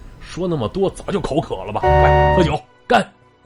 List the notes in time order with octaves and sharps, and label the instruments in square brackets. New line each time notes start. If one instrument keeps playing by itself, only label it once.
[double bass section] D2 C3 [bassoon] F#4 [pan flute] D5 [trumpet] A#5